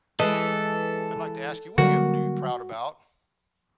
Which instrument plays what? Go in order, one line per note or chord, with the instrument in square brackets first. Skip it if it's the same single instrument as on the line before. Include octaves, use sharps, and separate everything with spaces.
[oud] E3 G#3 [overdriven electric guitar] A4 [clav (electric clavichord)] D#5
[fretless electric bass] D3 F#3 G3 [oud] A#3 [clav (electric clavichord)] F#4